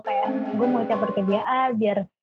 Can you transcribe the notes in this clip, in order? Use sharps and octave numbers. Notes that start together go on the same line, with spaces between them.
A4 C5 D#5
G#3 A3 C4 C#4 G5
G#4 G5
D4 G4 B4 D5 G5
B4 C#5 C6 C#6
G#4 D#5 G#5 C6